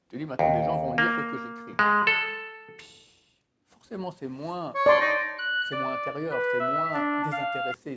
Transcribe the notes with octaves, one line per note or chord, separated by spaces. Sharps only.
D#2
A#3
G#3
A4
C#5
D5 C6
D#4
F#6
D5
B4
E5
D4
F5